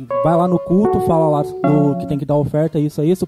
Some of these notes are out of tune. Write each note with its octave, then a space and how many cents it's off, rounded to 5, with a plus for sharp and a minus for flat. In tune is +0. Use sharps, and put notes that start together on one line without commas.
C#5 +0 B5 +35
F#4 +0 A4 +0
F3 +30 C#4 +0 F5 -40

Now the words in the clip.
vai lá no culto, fala lá do que tem que dar oferta, isso, isso, o